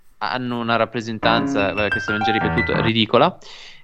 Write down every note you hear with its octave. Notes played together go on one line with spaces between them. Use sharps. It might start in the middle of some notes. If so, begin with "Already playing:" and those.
A#1
C#3
E7
E7
G6
F6
G5
E2
B6
D#1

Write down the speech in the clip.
hanno una rappresentanza, vabbè, questo l'abbiamo già ripetuto, ridicola.